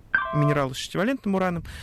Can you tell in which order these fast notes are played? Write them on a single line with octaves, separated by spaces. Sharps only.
G6 D6 C6 E5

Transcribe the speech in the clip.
минералы с шестивалентным ураном.